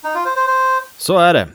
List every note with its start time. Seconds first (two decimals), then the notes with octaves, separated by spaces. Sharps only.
0.04 D#4
0.14 F4
0.25 C5
0.36 C5
0.47 C5